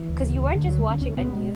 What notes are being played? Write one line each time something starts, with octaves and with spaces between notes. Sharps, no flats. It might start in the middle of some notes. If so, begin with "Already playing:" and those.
Already playing: E3
D2
C#3
D2
D2 D3
D3 F#3
G#3
D2 C#4
C#2 C#4
B2 B3
G#3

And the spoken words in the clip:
because you weren't just watching a new